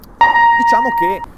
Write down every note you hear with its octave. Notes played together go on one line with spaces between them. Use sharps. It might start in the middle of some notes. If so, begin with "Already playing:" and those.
A#5